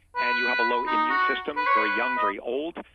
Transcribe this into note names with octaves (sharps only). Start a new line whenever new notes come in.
B4
D#4
F#4
B4
C#5
B4
D#5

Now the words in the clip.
and you have a low immune system, very young, very old,